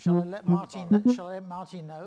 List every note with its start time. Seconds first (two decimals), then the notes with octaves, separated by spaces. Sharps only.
0.06 F3
0.48 F3
0.91 G#3
1.05 B3